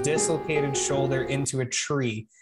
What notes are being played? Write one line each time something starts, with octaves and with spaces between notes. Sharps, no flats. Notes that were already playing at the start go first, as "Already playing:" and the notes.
Already playing: B2 F#4 G4
G3 G#4
A#3 G#4
F#4
C2 F4
F#4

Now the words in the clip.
dislocated shoulder into a tree